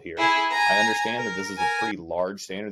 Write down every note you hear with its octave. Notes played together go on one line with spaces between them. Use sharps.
E4 G#4
G#5 A#5
A#4
A#4 G#5